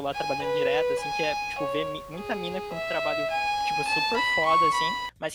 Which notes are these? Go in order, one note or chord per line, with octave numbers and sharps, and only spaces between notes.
G#5
B4
G#5
C#5
G#4
E5
G#5
A5
B5
C#6
B5